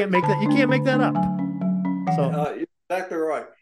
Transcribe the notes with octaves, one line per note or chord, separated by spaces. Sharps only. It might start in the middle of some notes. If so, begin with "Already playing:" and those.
B5
D3 A5
A3 D4
D3
A3 D4
F#3 G#5
C#4
F#3
C#4
E3 F#5